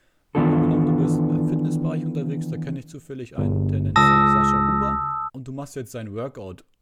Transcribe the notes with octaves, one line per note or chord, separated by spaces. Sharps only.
D#3 E3 B3 D4 F4 A4
G1
C#2 A5 D#6 E6 A#6